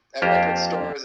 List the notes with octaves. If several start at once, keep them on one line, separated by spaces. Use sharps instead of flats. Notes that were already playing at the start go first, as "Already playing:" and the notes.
F2 A#3 F4 G4 C5 A#5